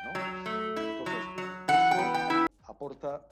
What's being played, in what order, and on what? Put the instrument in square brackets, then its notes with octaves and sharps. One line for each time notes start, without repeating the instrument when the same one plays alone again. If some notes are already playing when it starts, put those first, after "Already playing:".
Already playing: [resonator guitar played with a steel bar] G5
F#3
A3
E4
F#3
F#3
E3 F#5
G5
B3
G5
E4